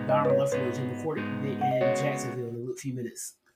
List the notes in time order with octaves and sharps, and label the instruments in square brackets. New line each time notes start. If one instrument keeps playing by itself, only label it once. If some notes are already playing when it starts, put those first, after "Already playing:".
Already playing: [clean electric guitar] G#2 G#3 B3 D#4
[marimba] D#5
B4
C#5
[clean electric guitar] G#2 G#3 B3 D#4 [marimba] B4
[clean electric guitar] G#2 G#3 B3 D#4
[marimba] F#5
D#5
[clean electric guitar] C#3 G#3 B3 F#4 [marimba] C#5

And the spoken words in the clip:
Byron Leftwich in the quarter in Jacksonville in a few minutes.